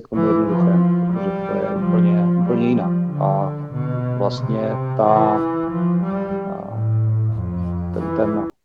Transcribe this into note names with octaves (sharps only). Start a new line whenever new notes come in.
E3
F3
G3
F3
G3
F3
D3
B2
C3
E3
F3
G3
A2
F2
E3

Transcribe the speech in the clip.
k tomu jednoduchému, protože to je úplně, úplně jinak. A vlastně ta, ten, ten